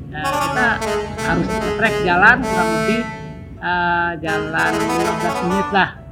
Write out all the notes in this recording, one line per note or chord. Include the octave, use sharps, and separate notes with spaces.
C#4
D4
C#4
A3
A3
G#3
A3
A3
G#3
G#3
A3
G#3
B3
A3
G#3
A3
B3
G#3
A3
A3
C#4
B3
D4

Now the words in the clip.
eh, kita harus ngetrek jalan kurang lebih eh, jalan 15 menit lah